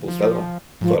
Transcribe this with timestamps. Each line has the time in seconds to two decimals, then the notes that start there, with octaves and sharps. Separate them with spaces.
0.08 F3
0.81 G#2 F3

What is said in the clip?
bostäderna. För